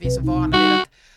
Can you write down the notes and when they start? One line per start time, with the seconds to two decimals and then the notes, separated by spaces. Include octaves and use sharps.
0.04 B1 C3 B4
0.23 D#4
0.53 G3 D#4 F#4